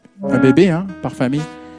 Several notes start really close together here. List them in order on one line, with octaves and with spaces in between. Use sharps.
G3 C#3 C#4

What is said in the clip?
un bébé hein, par famille.